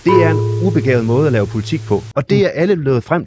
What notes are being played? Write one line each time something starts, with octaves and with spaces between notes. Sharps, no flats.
A2 F4 G#4 B5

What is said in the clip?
Det er en ubegavet måde at lave politik på, og det er alle nået frem